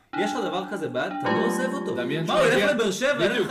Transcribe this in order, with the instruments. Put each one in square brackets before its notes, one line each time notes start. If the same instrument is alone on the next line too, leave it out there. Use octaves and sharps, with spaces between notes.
[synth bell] D4 D#4
D4
F#3 G#3 A3 F4 G4
G4 C5 D#5 A#6 E7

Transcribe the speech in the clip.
יש לך דבר כזה ביד, אתה לא עוזב אותו. דמיין מה, הוא ילך לבאר שבע, ילך.